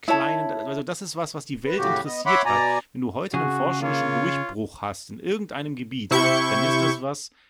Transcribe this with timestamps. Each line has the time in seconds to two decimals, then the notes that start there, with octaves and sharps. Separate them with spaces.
0.08 E4 C#5 A5
1.66 B4
1.77 A2 C#3 F#4 G4
2.05 B3 D#5
2.26 C#5 E5 F#5 B5 C6 D6
2.45 B2 D5 G#5 A#5
3.34 C#3 F#4 G#4
3.81 A#3 F4 C#5
6.11 C3 E4 C#6 G6